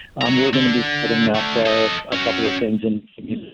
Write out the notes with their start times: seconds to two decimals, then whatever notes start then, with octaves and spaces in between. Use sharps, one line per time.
0.21 C#5 A#5
0.54 D3
1.35 D3 A3
1.66 A4 D#5
2.12 C#4 F#4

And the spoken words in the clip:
um, we're going to be setting up uh, a couple of things, and